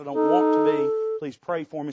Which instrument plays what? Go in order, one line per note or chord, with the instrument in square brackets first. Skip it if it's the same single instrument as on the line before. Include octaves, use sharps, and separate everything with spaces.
[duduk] D#4 [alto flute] A4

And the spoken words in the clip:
I don't want to be. Please pray for me.